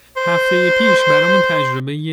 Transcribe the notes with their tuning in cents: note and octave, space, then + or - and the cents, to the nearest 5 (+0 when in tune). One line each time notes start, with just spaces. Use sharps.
C5 -10